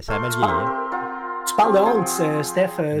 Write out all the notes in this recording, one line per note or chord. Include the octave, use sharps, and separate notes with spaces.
A3 F5 C6
C4 G4 A#4 E5
A#4
F4 F#5
C4 F#4 G4
F3 G#4 F#5 G5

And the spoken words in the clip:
ça, a mal vieilli. Hein. Tu parles de honte, euh, Steph. Euh,